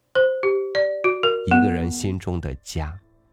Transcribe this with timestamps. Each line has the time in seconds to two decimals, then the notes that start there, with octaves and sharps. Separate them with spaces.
0.15 C5
0.43 G4
0.75 D5
1.04 F#4
1.23 A#4
1.51 B3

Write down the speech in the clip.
一个人心中的家，